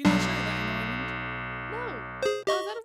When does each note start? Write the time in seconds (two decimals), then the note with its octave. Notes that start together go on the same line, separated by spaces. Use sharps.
0.05 B1 F#3 G3 D4
2.23 G#4 C5
2.47 G4 D#5 C#6